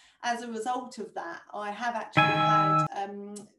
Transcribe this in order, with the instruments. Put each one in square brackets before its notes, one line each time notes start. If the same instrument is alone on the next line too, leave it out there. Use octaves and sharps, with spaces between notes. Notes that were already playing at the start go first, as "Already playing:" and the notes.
[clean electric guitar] D#3 G#5 [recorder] E6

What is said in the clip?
As a result of that, I have actually had um,